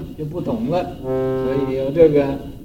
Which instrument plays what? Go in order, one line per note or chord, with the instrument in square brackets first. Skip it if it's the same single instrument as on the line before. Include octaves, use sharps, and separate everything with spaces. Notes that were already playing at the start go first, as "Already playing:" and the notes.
[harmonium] C3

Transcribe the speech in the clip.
就不懂了，所以有这个，